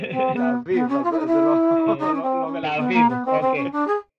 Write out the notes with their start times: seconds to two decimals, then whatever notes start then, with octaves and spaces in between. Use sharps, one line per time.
0.10 C4
0.34 B3
0.73 B3
0.88 C#4
1.04 F4
1.11 E4
1.19 D#4
1.26 E4
1.99 D#4
2.14 C#4
2.22 C4
2.46 C#4
2.77 B3
2.93 A#3
3.09 B3
3.25 C4
3.41 C4
3.56 C#4
3.72 D4
3.87 G#4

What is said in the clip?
לאביב, אז זה לא רלוונטי. לאביב, אוקיי.